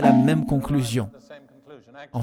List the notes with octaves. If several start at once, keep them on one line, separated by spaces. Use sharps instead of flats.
A3 B3 C#4 E5 F5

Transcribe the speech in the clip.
la même conclusion. En